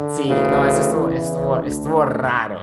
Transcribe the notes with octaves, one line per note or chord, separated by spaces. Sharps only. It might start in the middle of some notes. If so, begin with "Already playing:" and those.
Already playing: D3
D2 C#3 E3
E2 C#3 E3
D2 D3